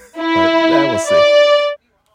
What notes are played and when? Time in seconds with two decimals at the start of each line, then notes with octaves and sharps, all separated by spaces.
0.19 E4
1.08 D5